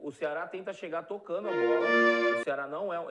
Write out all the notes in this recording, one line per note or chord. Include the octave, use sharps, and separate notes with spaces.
F4 A#4
A#3 F4 D5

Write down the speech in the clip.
O Ceará tenta chegar tocando a bola. O Ceará não é.